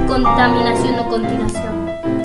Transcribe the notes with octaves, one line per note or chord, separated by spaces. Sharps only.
F#2 B2 G#5 A#5 D6